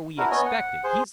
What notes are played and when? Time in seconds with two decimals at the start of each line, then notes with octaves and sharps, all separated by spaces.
0.18 D4 E4 F#4 A#4
0.31 B3 C#5 D#5 G#5
0.46 F#5
0.84 G#4 C5